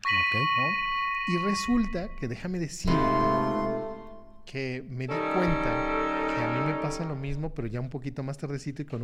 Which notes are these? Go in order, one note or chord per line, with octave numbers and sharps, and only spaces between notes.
C#6 A#6 B6 D#7 F#7
C3 G#3 A3 D#4 F4 B4 C6
D#3 G3 C#4 D#4 A4